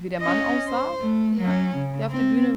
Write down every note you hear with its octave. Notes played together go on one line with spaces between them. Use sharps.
C#4 D#5
C5
A3
F#3 C#4
C#3
C4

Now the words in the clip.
wie der Mann aussah ja. der auf der Bühne